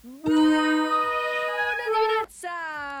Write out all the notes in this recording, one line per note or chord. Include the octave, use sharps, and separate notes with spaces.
D#4
D#5
G#5
A4